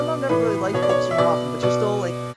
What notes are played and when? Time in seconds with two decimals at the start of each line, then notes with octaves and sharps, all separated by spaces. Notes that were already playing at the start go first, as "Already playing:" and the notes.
Already playing: B2 D5
0.29 A2 E3 B4
0.73 B2 C#5
0.83 D5
0.89 C#5
1.11 E5
1.18 B2 D5
1.62 B2 D5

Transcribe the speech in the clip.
mom never really liked Philip Seymour Hoffman, but she still like